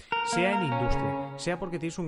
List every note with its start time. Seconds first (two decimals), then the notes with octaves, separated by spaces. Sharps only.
0.12 A#4
0.33 A#3
0.53 A#4
0.72 C#4
0.92 C#3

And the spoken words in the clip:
sea en industria, sea porque tienes un